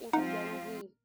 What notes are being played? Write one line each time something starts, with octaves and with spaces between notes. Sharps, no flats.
F3 C4 D#4 F4 F#5